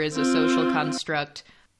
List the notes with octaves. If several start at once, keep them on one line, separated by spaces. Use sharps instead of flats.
C4 F4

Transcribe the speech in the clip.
is a social construct.